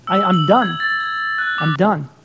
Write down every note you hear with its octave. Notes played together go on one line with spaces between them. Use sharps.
E6
F#7
G#6
A6
G#6
F#6
D6